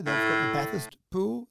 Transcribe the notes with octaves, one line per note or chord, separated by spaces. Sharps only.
A2